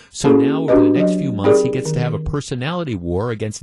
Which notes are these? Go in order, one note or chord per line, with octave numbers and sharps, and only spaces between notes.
A#3 C#4 E4 F#4 G#4 A4
D4 F#4 G4 B4 D#5
F#3 D#5
C4 D#4 G4 G#4 A#4 D5
D#3